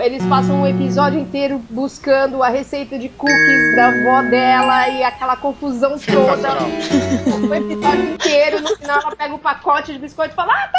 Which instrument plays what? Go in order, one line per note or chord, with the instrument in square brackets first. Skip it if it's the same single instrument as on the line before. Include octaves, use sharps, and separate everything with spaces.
[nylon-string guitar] A#2 F#3
[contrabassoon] D#3 [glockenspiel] G#6 A#6 C#7
[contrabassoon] B2
[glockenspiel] G#5 F7
[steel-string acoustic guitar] F#3 G#3 F#4 G#4 A#4
E4
G3 A3 D#4 E4
F#2 F#4 E5
G#3
A3 F4 F#4 B4 F#5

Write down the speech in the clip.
Eles passam o episódio inteiro buscando a receita de cookies da avó dela e aquela confusão toda. O episódio inteiro, no final ela pega o pacote de biscoito e fala: Ah, tá